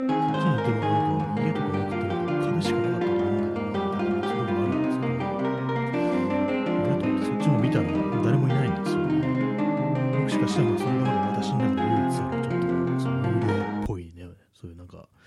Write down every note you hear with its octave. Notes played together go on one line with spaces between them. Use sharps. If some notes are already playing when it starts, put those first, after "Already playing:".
Already playing: C4
D#3 G#4
G#2
C5
G#2
A#4
A#3
D#3 G#4
G#2
G#2
A#3
D3 G4
G2 G4
A#3 F4
F3 G4
D3 F4
G2
A#3 F4
F3
G3 F4
G#2
G#2
A#3
G3 G4
G#2
F4
G#2
G4
A#3
G3 F4
C3
D#4
C3
A#3
G3 G4
C3
A#4
C3
A#4
A#3
F3 D4
G2 C4
C4 D4
G#3 C4
F3 D4
G2
C4 D#4
G#3
D#3 D4
F2
D#4
A#3
D#4
G3
D#3 F4
F2
A#3 G4
G3
D#3 F4
C3
D#4
C4
C4
G#3
D#3 D4
C3
C4
G#3
G3 D#4
G#2
F4
G#2
G4
C4
G3 G#4
G#2
G#2
C4
F3 G#4
C3
C3
A#3
F3
C3
C3
A#3
F3
G#2
A#4
G#2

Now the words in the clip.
そっちにでもなんか家とかなくてなんか壁しかなかったと思うんだけどな、みたいなね、そういうとこあるんですけども、あれ？と思ってそっちも見たら誰もいないんですよね。もしかしたらまあそれがなんか私の中で唯一あるちょっとそう幽霊っぽいね、そういうなんか